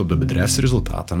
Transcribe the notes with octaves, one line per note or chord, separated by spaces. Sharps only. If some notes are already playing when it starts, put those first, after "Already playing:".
F2 C3
F1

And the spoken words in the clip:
op de bedrijfsresultaten.